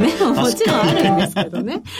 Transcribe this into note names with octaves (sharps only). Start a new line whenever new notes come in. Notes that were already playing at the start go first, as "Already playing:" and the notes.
Already playing: A2 E3 G3 C4 E4
A2 E3 G3 B3 D#4
E4 G4
G4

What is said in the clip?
ね、もちろんあるんですけどね。